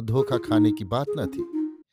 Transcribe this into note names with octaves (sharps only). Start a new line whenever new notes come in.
G#4
F4
D#4
G#4
C#4
F4
D#4